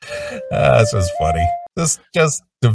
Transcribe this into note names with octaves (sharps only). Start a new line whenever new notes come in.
D5
C5
F5
D5
D5
F5
F5